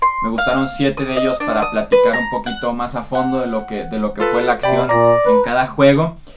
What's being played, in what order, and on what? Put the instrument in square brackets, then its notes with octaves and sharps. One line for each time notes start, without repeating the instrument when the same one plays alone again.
[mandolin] C6
F5
D#6
D#5
D4
D#6
B4
A#5
F#5
[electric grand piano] F#5
F4 A4 B4
[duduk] C3 [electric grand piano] D5 G5 B5
[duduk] A#2 [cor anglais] D5 [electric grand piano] A#5 A#6
[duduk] B4